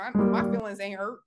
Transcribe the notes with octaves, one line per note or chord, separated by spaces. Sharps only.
G#3
G3 A#3
G3